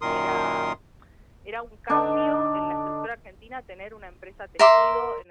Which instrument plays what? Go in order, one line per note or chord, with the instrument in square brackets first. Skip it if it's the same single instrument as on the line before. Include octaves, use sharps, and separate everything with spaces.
[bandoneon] F#2 A#2 D#3 A#4 C6 D#6
[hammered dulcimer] D3 D4 D#4
[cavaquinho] A#4 E5 C6 D6